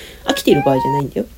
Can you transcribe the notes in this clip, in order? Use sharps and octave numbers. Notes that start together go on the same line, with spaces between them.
C#5
G5
G#5
A#5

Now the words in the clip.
飽きてる場合じゃないんだよ。